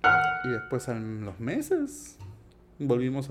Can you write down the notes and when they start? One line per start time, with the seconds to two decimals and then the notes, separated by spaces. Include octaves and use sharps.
0.04 F#5 F6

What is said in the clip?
Y después en los meses volvimos